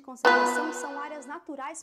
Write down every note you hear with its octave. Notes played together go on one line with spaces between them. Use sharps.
B3 F4 B4